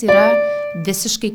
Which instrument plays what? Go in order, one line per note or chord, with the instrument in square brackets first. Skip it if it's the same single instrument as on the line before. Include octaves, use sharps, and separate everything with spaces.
[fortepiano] D5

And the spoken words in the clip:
yra visiškai